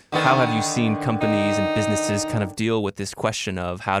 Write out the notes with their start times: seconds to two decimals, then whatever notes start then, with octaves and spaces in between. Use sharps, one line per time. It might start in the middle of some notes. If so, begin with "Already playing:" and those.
0.12 D3 D#3 B3
1.21 D#4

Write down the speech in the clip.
how have you seen companies and businesses kind of deal with this question of how